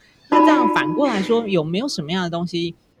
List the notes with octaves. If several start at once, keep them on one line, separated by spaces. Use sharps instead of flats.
D#4 F4 F#4 D5 A5 B5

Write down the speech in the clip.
那这样反过来说，有没有什么样的东西